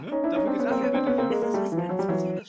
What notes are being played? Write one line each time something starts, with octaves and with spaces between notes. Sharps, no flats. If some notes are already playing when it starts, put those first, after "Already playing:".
C#4 D#4
D4 E4
C#4 D#4
C4 D4
B3 C#4
A#3 C4
B3 C#4
C4 D4
B3 C#4
A#3 C4
G#3 A#3
G#3 A#3
G3 A3
E3
F3
F#3
G3
E3 F#3